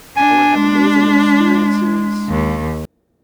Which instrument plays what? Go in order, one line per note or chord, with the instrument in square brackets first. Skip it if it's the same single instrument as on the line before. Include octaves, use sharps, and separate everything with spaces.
[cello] D4 [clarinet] G#5
[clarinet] G#3
[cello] D#2